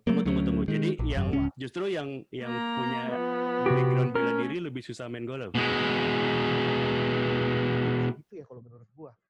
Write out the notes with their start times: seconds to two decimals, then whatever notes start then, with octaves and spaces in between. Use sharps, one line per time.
0.07 F#3 A3 A#3
0.25 D2 F#3 A3 C#4
0.68 D#3 G#3
0.99 A#1
1.14 G#1 F#2
1.32 D1 C#2 C#4
2.43 A#3 A#5
3.09 F3 B3
3.66 C3 F#4 G4
4.15 A3 C#4 A#4
5.55 B2 G#3